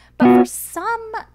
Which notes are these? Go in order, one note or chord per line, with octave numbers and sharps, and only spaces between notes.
B3 F4 F#4